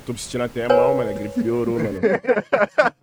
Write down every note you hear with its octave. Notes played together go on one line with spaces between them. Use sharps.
A#4 B4 C#5 G#5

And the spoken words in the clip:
Tô me sentindo até mal, mano. A gripe piorou, mano.